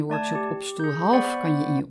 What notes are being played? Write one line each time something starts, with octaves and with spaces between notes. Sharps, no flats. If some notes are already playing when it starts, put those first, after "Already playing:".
A3 D5 A5 G#6
G4
G#4 G6
B3 C5 D5 F#5 B5 C#6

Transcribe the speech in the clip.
de workshop, op stoel half kan je in je